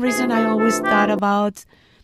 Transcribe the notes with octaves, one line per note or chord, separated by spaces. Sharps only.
C3 E3 A3 D4 F4 G#4
A4
A4
G4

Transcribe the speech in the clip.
reason, I always thought about